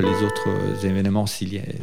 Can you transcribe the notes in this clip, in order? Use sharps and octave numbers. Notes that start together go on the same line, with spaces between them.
A4 B4